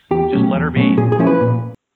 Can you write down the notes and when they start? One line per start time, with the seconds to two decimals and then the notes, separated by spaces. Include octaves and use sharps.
0.11 E2 G4
0.33 B2 F#3 A3 C#4
0.54 E2
0.76 B2 F#3 A3 C#4
0.97 A#2 G#4
1.12 G#4
1.19 F3 A#3 C#4 E4
1.27 B4
1.41 A#2